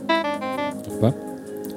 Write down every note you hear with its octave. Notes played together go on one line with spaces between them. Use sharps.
E4
D4
C4
D4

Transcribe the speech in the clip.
Opa.